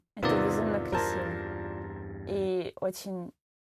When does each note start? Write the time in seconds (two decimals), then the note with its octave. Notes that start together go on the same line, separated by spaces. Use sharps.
0.23 E2 G#2 C3 D#3 B3 F4 D5
0.92 E2 G2 A#4 C5 A5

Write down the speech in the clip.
Это безумно красиво. И очень